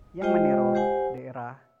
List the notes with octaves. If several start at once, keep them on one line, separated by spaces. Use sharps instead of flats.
G#3 F4 G4 C5 D#5 G5
G4 C5 F#5 G#5